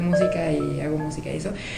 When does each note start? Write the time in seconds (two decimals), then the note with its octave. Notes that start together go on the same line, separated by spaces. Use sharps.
0.13 D5
0.21 A#4 D#5
0.60 A#4
1.00 D#4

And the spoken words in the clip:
música y hago música y eso.